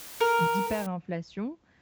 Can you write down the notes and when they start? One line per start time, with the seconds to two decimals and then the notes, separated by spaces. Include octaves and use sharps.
0.21 A#4